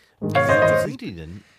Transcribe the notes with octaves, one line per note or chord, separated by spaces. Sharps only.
G#2 D#3 G#3
C#5 F5
C5 D#5
C5 D#5